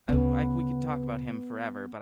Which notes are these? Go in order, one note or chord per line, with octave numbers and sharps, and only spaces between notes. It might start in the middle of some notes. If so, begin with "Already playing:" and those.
D2 C#3 B3